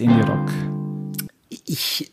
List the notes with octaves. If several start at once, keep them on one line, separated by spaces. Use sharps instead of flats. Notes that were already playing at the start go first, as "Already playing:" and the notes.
D3 G3 C4 F4 C5